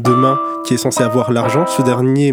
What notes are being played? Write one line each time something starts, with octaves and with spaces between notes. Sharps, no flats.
E4 D5
D#4
C4 D#4 E4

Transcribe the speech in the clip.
de main qui est censé avoir l'argent, ce dernier